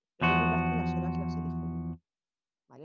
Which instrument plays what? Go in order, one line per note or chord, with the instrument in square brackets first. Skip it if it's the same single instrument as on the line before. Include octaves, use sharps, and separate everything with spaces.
[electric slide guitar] E2 F3 F#4